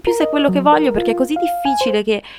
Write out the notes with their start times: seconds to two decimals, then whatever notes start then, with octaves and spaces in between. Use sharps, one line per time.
0.07 A#4
0.21 D#5
0.49 F#3
0.72 A#4
0.98 F4
1.36 F5
1.65 G#5
1.81 C5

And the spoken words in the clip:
più se è quello che voglio perché è così difficile che